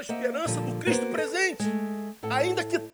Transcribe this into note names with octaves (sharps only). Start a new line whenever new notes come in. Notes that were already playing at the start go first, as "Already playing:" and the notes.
A#3 C5 D#5 E5 F#5
A#2 D3 F3 G3
A#3 B3 E4 F#4 C5
A4
G#3 A3
A2 A4 F#5 A5